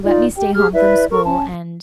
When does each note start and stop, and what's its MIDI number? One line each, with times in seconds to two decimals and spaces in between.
0.04 0.25 63
0.04 0.25 65
0.04 0.25 74
0.36 0.51 67
0.36 0.51 79
0.55 0.67 67
0.55 0.67 68
0.55 0.67 89
0.73 1.05 64
0.73 1.05 71
0.73 1.05 74
0.73 1.05 76
1.12 1.20 69
1.12 1.20 70
1.12 1.20 85
1.25 1.44 61
1.25 1.44 81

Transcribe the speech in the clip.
let me stay home from school, and